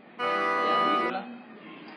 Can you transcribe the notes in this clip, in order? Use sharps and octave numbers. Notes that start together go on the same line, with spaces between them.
G2 E3 G3 B3